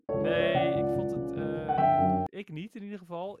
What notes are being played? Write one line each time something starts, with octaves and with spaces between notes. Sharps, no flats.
C#2 A4 C#5
B4 D5
C#2 C#5 E5
C#3 D5 F#5
C#2
C#2
C#3
C#2
C#2
F#5
G1 E5 G5
F#2